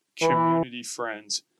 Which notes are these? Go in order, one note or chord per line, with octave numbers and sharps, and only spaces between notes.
E3